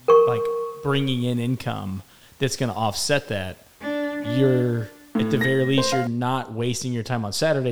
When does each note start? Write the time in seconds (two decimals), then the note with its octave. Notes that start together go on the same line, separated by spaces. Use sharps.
0.08 A#4 C#6
3.81 D4
4.24 D4
5.15 A2
5.41 A#6
5.78 C5
5.92 F5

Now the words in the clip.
like bringing in income that's going to offset that. You're at the very least, you're not wasting your time on Saturday.